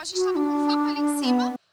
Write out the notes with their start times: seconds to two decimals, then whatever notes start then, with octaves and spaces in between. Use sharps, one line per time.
0.14 F#4
0.36 D4
1.24 B3